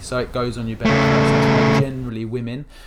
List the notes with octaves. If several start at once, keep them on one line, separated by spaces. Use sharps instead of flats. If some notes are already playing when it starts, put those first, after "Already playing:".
C#3 A3